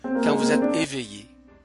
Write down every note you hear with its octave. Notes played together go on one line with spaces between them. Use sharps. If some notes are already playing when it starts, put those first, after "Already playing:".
C4
A#3
G#3
A#3
C4
D4